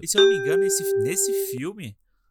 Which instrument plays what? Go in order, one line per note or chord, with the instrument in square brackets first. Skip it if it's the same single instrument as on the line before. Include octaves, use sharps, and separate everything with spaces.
[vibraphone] G4